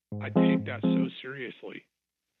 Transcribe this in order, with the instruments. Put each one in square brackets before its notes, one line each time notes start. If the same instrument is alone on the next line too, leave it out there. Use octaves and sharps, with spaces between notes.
[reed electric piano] G#2
F3 G#3 C4
G#2
F3 G#3 C4